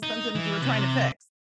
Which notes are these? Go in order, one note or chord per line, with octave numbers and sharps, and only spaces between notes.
D#4
E3
C3